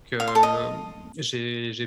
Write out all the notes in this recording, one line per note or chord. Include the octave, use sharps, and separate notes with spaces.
F5
C6
A4
D#5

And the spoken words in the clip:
que j'ai,